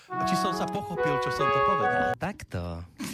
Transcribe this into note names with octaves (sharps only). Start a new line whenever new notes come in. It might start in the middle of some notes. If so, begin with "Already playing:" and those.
F#3 E4 F#4
G#4
F#4 B4
G#4 C#5
B2 G#3 B3 C#5 F#5